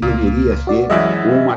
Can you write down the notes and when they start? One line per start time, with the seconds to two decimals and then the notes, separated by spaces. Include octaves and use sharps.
0.02 C#2 A#2
0.67 F#4 D5
0.90 F#2 E3 G#3 D#5 E5